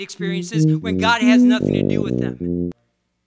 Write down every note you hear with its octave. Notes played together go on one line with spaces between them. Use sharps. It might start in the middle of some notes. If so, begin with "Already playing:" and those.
F3
D#3
F#2
B3
G1
B1
F2